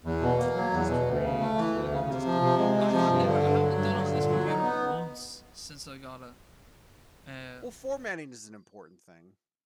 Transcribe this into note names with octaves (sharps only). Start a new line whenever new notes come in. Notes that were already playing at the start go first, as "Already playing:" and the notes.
E2
B2
A#3
F#3
E2
B2
D2
C#3
A3
E3
D2
C#3
C3
F3
C3
G#3
C3
F3
G2
D3
G2
F#3
G2
D3
A#2
F#3
D#4
B3